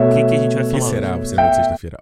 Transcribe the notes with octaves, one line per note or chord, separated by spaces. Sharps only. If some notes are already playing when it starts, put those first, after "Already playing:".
Already playing: B2 A3 C#5 E5
E5 G5